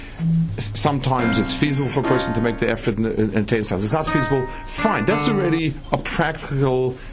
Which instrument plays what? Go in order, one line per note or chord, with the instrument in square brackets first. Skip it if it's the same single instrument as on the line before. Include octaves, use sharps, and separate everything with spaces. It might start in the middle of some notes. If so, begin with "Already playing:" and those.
[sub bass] E3
G#2
[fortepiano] B1 F5 [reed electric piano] C4
[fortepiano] C#4 D#4 F4 [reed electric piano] A5
[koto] D#4
D4
D3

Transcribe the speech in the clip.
sometimes it's feasible for a person to make the effort and, and, and take It's not feasible. Fine, that's already a practical